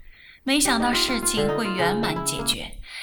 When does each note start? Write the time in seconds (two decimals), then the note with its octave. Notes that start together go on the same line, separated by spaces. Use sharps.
0.65 G4
0.80 D#4
0.93 F4
1.08 F4
1.22 F4
1.37 D3
1.49 D#4
1.65 F4
1.79 C#3
2.03 E5
2.16 E4
2.39 A#3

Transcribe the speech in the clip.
没想到事情会圆满解决，